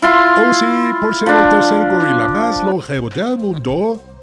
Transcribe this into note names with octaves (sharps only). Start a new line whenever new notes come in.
E4 F4 C6
F3 D4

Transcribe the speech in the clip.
Ozzy, por ser el tercer gorila más longevo del mundo,